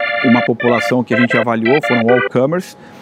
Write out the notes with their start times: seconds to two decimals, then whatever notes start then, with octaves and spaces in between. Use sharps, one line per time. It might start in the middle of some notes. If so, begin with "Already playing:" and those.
Already playing: D5 F5
0.60 D5
0.68 E5
0.77 D5 F5
1.12 C5 E5
1.30 C5 E5
1.65 E5 G5
1.83 D5 F5
2.08 G4 B4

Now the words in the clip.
uma população que a gente avaliou, foram all-comers,